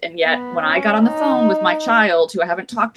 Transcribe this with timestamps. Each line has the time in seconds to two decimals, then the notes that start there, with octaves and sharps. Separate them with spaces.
0.23 B3
0.63 C#4
1.04 D#4